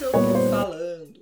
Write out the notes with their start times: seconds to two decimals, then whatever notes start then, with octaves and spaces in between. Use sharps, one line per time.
0.13 A#2 G3 B3 C#5
0.35 C5